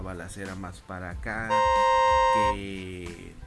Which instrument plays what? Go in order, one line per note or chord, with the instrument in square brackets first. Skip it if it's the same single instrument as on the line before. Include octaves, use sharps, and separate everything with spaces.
[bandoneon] C5 A#5